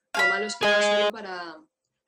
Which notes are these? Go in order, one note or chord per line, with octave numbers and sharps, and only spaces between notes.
F5 G#5 B5
G#4 D#5 G#5